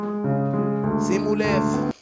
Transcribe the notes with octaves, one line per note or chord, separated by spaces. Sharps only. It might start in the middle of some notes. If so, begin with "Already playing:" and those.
Already playing: G#3
C#3
G#3
D2
G#3
D2
B3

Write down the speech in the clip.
שימו לב,